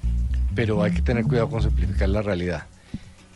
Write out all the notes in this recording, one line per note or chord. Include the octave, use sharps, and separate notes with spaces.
A#1
B1
G2
F3
C#2
A3
D3
B1
G2
C2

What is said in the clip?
pero hay que tener cuidado con simplificar la realidad.